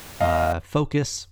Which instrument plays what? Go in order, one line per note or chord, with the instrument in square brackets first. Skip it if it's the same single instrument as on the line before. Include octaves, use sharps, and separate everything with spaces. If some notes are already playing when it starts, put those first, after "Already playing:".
[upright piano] D#5 F5